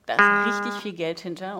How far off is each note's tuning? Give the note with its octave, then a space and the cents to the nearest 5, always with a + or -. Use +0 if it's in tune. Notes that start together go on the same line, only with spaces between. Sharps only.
G#3 -35